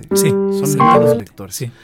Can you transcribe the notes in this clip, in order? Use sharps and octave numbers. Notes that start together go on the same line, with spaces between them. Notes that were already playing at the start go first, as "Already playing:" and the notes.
G3
A#3 G5 C6 C#6
A4 D5